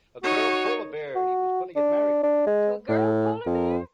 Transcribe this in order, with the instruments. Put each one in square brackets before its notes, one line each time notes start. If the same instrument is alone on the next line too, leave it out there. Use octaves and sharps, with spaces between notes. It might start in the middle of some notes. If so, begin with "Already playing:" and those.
[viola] D#4 C#5 [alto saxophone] F#4
[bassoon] F#4
D4
D4
G#3
A2
F2